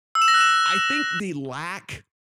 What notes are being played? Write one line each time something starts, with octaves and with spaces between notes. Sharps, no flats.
E6
E7
A#6
F#6
E7